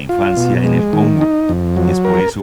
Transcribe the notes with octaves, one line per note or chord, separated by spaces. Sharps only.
F4
B2
G#3
D#3
D#4
F2
F#3
A#4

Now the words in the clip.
infancia en el Congo, y es por eso